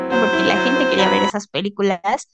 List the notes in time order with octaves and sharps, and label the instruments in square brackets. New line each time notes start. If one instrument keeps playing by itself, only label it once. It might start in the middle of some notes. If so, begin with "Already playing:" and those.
Already playing: [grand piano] F#3 C4 E4
[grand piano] F#3 [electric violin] C5
[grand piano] E4
F#3
C4
[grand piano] F#3 [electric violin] B5